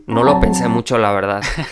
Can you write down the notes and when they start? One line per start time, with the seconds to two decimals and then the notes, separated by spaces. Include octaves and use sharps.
0.11 C4 A#5
0.26 F#3 A5